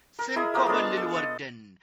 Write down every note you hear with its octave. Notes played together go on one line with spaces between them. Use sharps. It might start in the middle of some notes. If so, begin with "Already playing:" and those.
A#4
E4 G#4 D#5
F3 A3 A#3 A#4
G#3 B3 D4 F4
A4
D#5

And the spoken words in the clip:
ስንኰበልል ወርደን